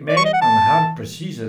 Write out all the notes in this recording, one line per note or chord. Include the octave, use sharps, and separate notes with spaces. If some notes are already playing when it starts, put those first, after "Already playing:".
D5
C#6
D#5
F#5
A5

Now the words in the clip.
mij aan haar precieze